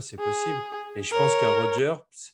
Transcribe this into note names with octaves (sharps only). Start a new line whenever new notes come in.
G#4
A#4 C#5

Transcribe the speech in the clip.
c'est possible. Et je pense qu'un Roger,